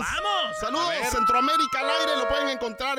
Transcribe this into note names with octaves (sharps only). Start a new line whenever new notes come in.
D#5
A5 B5
E6
C6
A#4 C#5 E5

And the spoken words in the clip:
vamos? Saludos. Centroamérica al aire. Lo pueden encontrar